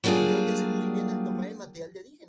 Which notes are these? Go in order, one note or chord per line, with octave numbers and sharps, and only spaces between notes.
F#3 G3 A#3 D4 F4 G#4